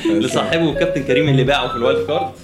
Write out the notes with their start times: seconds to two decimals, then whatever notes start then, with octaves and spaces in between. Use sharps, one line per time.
0.05 E4
0.30 E5
0.75 C#5
1.09 B4
1.27 C#3
1.51 A#5
1.65 E6
1.84 A#4
2.08 G5